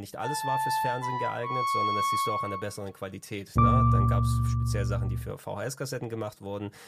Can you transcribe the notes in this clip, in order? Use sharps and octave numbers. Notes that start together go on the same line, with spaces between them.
A5
B5
C#6
C#2 A#2 D6